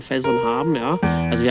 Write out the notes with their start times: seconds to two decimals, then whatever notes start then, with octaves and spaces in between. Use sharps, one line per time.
0.24 A#4
1.03 E2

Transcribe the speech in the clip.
Fässern haben. Ja. Also wir